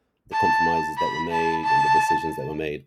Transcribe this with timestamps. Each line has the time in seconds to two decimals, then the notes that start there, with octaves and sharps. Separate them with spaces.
0.32 A5
0.98 B5
1.31 A5
1.64 A5